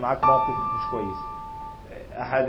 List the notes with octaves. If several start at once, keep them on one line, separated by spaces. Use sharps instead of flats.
A5 D6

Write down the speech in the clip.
معاك موقف مش كويس. أحد